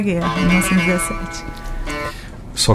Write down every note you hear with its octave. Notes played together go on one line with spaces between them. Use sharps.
A2
D3
E3
F#3
E3
D3